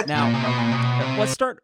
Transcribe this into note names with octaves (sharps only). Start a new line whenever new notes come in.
A#2
C3
B2
A#2
B2
C3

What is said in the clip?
Now, uh, let's start.